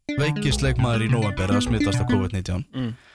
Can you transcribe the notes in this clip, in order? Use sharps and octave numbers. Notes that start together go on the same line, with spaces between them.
D4
D3
G#3
B1
B1
A2
G#3
C3
D4
E3
B3
B1
D4
B2
B3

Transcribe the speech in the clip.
veikist leikmaður í november að smittast af COVID-19 mm.